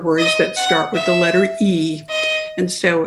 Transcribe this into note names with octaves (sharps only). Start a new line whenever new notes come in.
D#5
F#5
E5
D#5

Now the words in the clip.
words that start with the letter E. And so